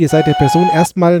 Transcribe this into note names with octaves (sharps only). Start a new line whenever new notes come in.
F#5
G#5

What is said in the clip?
ihr seid der Person erstmal